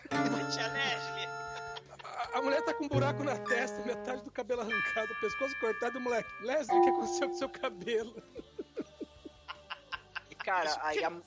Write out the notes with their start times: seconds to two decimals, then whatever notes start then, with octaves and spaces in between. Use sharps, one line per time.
0.11 C#3 D4 A4 F5 E6
2.29 A#4
2.93 B2 G#3
3.46 G#3 D6 G#6 A6
4.69 D6 G#6 A6 D7 G7
6.69 F4 E5 F#5 G5